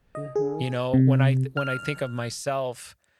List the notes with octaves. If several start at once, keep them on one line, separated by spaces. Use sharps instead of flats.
D#5
G#4
C3
F6